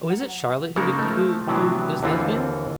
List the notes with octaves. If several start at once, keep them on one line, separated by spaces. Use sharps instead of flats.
F#5 A#5
C#3 G#3 A#3 D#4 A4 A#4
F3 A3
A2 C3 E3 F#3 B3 D4
D#2 D3 E3 C4 F4 A4